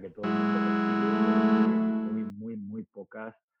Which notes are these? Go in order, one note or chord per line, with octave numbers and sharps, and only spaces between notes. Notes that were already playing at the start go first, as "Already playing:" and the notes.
F#3 G#3 E4
A3